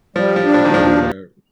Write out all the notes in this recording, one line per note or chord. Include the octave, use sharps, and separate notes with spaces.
F3 G3
F3
D4
F3
D#3
D#2 F3